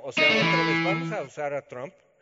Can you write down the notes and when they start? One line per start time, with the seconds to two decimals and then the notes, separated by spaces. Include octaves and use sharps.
0.18 D#4
0.30 A3
0.41 E3